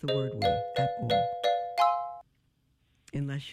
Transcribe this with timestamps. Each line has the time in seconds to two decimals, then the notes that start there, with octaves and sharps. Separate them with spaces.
0.08 G#4 C5 D#5
0.42 B4 D5 F5
0.76 B4 D5 F5
1.10 B4 D5 F5
1.44 B4 D5 F5
1.78 F5 G#5 C6 E6